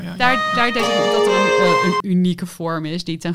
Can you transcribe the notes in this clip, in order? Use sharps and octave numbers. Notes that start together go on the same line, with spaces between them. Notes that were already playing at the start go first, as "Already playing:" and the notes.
D#5
A#3 G#4 D5
C5
C6